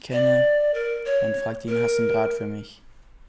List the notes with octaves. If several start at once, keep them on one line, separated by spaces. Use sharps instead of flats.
D5
A#4
C#5
A#4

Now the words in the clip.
kenne, und fragte ihn, hast du einen Draht für mich?